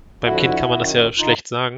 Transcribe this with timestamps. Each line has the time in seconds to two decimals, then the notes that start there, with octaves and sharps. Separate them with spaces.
0.22 F2 D3 E4 F#4
0.71 F#2 D#3
1.17 D3 D#4 F4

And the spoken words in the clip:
beim Kind kann man das ja schlecht sagen.